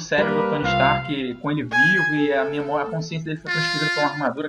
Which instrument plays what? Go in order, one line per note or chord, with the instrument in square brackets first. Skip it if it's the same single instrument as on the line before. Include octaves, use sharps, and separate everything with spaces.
[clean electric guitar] G3 A#3 [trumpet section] G4 A#4 B4
[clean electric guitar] C2 [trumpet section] C4 F4 F5
[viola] G#5
A4
[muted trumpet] F4